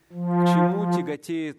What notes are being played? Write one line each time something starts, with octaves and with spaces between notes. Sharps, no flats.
F3
F3